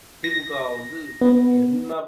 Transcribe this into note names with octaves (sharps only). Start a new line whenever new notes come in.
A#6
B3